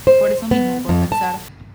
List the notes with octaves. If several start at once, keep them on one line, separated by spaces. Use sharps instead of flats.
C5
B3
F2
A5